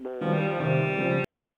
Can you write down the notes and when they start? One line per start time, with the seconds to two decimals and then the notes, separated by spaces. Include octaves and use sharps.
0.20 D#3 F3 G3
0.33 G3
0.47 F3
0.59 C3 D#3 G3
0.98 C#3 F3